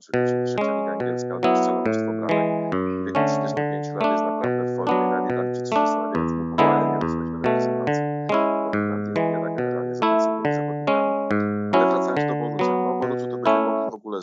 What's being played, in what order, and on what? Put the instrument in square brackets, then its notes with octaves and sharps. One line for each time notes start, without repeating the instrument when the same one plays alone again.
[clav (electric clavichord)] B2
G#3 C#4
B2
F#3 B3 E4
A2
E3 G#3
F#2
D3 A3 C#4
D3
A3 D4
B2
F#3 B3 D4
B2
A3 D4
E2
D3 G#3 B3 E4
E2
B2 A3
D3
G#3 C#4 E4
G#2
E3 G#3
B2
A3 E4
D3
G#3 C#4
G#2
F#3 C#4 E4
D3
F#3 B3
B2
A3 C#4 E4